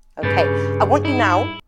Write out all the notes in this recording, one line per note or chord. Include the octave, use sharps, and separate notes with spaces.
G2 C#3 G#4 B4 G6 A6
D#4 E4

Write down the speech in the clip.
Okay, I want you now